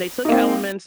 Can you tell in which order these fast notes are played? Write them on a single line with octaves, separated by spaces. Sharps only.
D#4 A#3 C4